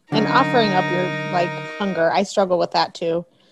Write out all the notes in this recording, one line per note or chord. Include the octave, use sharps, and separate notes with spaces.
D3 F#3 C#4 D#4 A#4